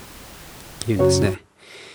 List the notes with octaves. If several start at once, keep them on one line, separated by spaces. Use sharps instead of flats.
F#2 C#3 F#3 C#4 C#5